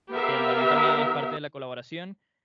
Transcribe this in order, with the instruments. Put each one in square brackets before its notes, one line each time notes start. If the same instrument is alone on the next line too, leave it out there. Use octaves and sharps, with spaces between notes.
[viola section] B3 G4 A#4 E5 F5